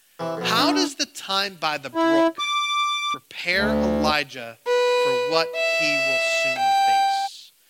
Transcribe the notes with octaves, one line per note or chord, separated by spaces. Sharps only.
C3 E3
F2 B2
D4 D#4 B4 E5
E4
D6
D2
B4
E5
G5